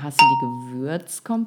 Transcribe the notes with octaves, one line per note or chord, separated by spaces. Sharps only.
A#5